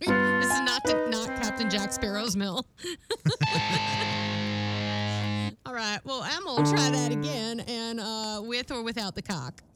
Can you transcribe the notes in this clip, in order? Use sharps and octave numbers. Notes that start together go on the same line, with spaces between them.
G2 B3 F4 C#7
G#5
D#4 B4 D#5
C4
G#2 A5
D3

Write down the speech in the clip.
this is not not Captain Jack Sparrow's mill. All right, well, I'm gonna try that again, and uh, with or without the cock.